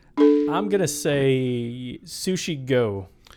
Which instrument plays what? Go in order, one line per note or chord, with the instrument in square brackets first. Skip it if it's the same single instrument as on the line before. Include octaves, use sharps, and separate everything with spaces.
[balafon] D4 A4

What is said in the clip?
I'm gonna say Sushi Go.